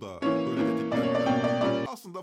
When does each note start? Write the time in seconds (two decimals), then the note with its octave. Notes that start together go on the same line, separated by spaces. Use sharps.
0.22 E3 A#3 C#4 C#5
0.57 E3 A#3 C#4
0.92 B2 A#3 C#4 D5
1.03 C#5
1.15 D5
1.26 B2 A#3 C#4 G5
1.44 D5
1.61 A#2 G3 C#4 D5